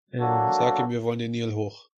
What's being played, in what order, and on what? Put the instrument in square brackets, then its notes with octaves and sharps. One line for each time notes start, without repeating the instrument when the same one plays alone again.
[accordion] F#3 A#3 D4 F#4 A4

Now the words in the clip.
Äh, Sag ihm, wir wollen den Nil hoch.